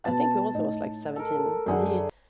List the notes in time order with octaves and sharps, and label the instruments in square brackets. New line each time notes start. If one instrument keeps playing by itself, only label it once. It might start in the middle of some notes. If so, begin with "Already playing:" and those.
[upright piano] B2 B3 A6 [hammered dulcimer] A5
[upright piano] A2 D#4
[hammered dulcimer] A4 A#4
[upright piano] F#2 F#5 [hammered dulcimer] D3 G#4 C5